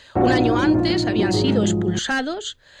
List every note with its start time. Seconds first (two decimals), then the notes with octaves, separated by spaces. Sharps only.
0.15 A#1 F#4
0.30 G#2
0.44 G#2
0.59 A#1 D#4
0.74 A#1 F4
0.90 A#1 D#4
1.04 G#2
1.13 F4
1.18 F#3
1.26 F#4
1.33 G#1 G#4
1.48 G#3
1.63 F3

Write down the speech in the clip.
Un año antes habían sido expulsados